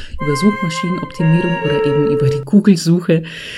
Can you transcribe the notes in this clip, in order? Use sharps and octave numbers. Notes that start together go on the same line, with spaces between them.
C5 C6
A#4 C#5
A4